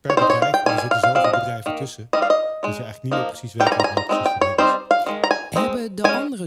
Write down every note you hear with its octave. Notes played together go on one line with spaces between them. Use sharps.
C#5
G3 C4 D#4 C5
C#5
F5
G5
D#3 G3 G#5
G#5
F5
F5
F3 C4 F5
D#5
F5
D#3 A#3
D#3 G3 C4 D#5
F5
D#5
G#3 D#4
F3 A#3 D#4
D#3 G3 G5
A#5
G#5
A#5
G#5
A#5
G#3 C4 D#4
G5
C#5
G3 C4 D#4 C5
F5
D#3 G#3
A#5
G#5
G#3 C4 D#4
G#3 C#4 G#5